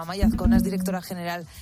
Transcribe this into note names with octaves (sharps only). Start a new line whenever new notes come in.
A3
B3
A#3
F#3